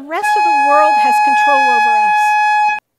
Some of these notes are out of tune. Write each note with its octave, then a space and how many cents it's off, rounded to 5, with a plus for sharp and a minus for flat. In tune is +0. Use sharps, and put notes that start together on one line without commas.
G#5 +25